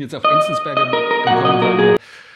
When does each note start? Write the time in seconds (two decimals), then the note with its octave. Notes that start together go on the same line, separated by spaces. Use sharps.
0.25 D#5
0.77 D#5
0.93 A#4
1.11 A#4
1.27 A#2 F#3 F#5
1.45 D#5
1.62 A#4
1.79 G#4